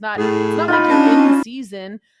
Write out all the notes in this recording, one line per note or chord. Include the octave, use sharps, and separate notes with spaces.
A2 G#4
D#4 F4 G5 B5
C#4 D4